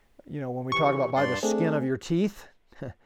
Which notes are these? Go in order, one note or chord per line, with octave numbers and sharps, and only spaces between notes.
C3 E3 C#6
G2 D5 C6
A3 C4 D4 G#4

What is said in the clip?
you know, when we talk about by the skin of your teeth,